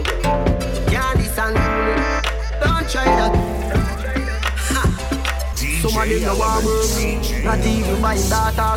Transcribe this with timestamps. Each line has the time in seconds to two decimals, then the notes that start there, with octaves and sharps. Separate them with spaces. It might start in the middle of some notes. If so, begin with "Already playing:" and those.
0.24 F2 A#2 F3 C#4
1.54 C#4 D#4 A4 C5 D5 E5
3.06 F3 G#3 A3 G4
6.42 F2
6.81 B1 G#3 A#3 B3
7.39 F2 A#2 F3 F#3 A3 B3
7.80 C#3 F#3 B3
8.11 G2 D#3